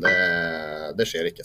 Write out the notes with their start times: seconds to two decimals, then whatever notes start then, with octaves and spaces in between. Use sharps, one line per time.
0.05 G6 B6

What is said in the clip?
Det, det sker inte.